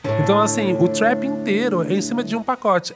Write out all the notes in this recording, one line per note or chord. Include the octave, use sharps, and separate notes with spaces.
A2 D3 A3 D4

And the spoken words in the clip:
Então, assim, o trap inteiro é em cima de um pacote.